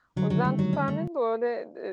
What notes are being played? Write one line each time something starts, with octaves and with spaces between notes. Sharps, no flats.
D3 F#3
D#3 F#3
G3 A3
F#3 G#3
C#4
A3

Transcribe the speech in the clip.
O yüzden Superman'i de öyle